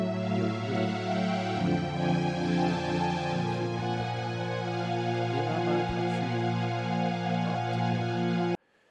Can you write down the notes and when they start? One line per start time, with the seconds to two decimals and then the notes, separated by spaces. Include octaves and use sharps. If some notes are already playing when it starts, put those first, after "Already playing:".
Already playing: A2 F#3 E5
0.15 F5
0.59 F#5
1.04 G5
1.49 F2 D3 F3
1.94 G#5
2.38 A5
3.28 A#2 F3 G#5
3.73 F#5
4.63 F5